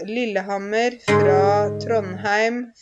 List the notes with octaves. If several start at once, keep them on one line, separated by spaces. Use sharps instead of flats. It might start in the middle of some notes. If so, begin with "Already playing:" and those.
G#2 D3 G#3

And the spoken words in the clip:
Lillehammer, fra Trondheim,